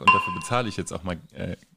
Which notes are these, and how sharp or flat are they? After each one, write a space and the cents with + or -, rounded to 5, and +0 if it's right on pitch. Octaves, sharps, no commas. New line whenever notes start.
C6 -20